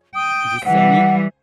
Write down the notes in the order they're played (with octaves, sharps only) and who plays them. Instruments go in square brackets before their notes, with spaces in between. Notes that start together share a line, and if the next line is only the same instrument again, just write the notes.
[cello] G5 [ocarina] D#6
[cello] E3 G3 [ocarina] F#5